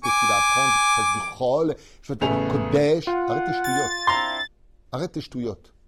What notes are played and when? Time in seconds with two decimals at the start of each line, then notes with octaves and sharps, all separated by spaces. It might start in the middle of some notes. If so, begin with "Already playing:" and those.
0.05 G#5 D6
2.21 A1 C#3 A3 B3 G#4 F7
3.07 F4 F#5
3.64 A6
4.07 C4 D4 E4 A#5 C6